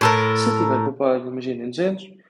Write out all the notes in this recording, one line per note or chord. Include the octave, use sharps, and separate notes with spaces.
A2 A4 A#4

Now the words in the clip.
Se tiver poupado, imaginem, 200,